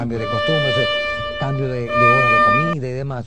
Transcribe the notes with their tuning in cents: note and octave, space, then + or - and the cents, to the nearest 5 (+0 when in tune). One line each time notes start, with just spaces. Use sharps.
D5 +10
D5 +40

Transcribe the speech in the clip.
Cambio de costumbre, entonces, cambio de, de horas de comida y demás.